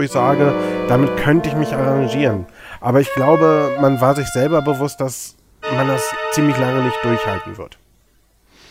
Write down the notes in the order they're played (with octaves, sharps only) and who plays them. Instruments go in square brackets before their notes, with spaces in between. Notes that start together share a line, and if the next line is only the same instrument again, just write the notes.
[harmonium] G#2 F#3 B4 D5
A#2 A3 F4
[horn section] C#5
F5
[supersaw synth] A4 D#5 A5 A#5 D#6 F#6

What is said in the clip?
ich sage, damit könnte ich mich arrangieren. Aber ich glaube, man war sich selber bewusst, dass man das ziemlich lange nicht durchhalten wird.